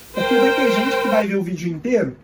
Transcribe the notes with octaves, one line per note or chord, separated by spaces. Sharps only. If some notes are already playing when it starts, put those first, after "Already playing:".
A#4 C5 G5